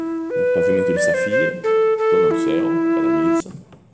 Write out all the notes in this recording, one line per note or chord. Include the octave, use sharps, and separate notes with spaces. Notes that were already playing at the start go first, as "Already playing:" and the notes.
Already playing: E4
B4
D5
C5
C5
A4
A4
E4